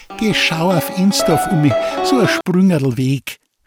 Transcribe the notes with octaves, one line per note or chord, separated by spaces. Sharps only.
G3
C#4
G3
C#4
G3
C#4
E5
G3 F#5
C#4
G3 E5
C#4
F#4
G3
E4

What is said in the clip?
Geh schau auf Insdorf um mich, so ein Sprüngerl Weg.